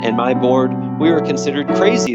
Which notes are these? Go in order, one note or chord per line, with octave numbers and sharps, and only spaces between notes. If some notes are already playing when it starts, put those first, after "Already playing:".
Already playing: B2 G3 C4 A5 B5
F#5
B2 G3 C4
F#3 A3 E4
F#3 A3 E4 E5